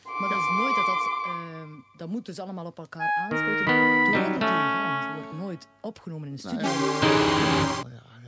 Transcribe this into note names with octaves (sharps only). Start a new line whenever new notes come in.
C6 D6
G#5
D#3 A#4
D#3 B3 B5
F#3 G3 D#4
A3 C#4
C#4 G4 C6
D3 E3 D#4 G#4